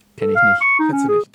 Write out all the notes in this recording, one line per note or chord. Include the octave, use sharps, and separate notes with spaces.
A4
F5
C#6
D#4
C#4
G#4